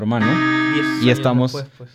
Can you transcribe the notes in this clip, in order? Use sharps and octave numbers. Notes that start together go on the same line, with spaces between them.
C3 D#4 G#6 A#6